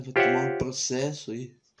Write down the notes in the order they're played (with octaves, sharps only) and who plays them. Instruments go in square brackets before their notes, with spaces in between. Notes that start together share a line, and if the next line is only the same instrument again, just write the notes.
[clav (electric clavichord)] F4 G4 C5 C#5 E5 F#5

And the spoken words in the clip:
Vai tomar um processo aí.